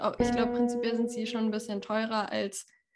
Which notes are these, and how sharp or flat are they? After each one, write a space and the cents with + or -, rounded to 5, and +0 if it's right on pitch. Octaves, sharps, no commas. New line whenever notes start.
B3 -40